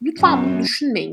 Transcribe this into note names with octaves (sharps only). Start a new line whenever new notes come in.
F#2